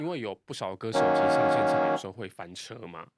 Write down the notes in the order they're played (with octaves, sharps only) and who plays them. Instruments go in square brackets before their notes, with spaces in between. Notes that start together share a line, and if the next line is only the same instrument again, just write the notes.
[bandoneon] D#3 F#3 A#3 C#4